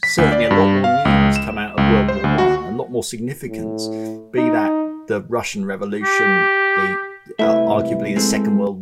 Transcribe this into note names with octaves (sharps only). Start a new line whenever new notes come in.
B6
D2
D5
G2
F5
C#2
E7
C#2
C5
D2
F#4
A2
D#4
G4
C2 A3 E4 B4 E5
G#3 C4 A4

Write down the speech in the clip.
certainly a lot more news come out of World War One, a lot more significance, be that the Russian Revolution, the arguably the Second World